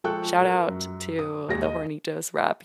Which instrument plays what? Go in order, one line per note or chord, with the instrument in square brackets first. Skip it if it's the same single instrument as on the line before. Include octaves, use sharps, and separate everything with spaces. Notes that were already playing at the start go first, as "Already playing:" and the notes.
[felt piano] F3 G#3 A4 G5 C#6 F#6
A#4
F#2
D#6
D#2 G3 G#3 A#6
D#5